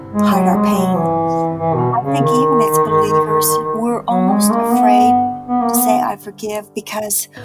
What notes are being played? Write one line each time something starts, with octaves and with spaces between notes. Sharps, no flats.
G#3
F#3
G#3
F#3
E3
E3
B2
C#3
D#3
F#3
G#3
A#3
B3
B3
A#3
B3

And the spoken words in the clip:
hide our pain. I think even as believers, we're almost afraid to say I forgive because